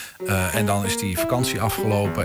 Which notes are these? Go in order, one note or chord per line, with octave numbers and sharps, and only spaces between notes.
F#3
A#5
G#3
F5
A#3
E4
C3
G4
G3
A5
E2